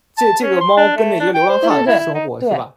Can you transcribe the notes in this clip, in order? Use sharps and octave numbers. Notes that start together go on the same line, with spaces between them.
A5
C#4
C6
D4
A3
D4
G5
C5
A4
E4
E4
D#4